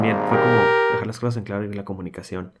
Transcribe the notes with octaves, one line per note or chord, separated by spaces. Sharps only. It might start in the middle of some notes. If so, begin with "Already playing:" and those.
Already playing: G#1 G#2 G3 A#3
G4 A#4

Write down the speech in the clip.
bien. Fue como dejar las cosas en claro y la comunicación.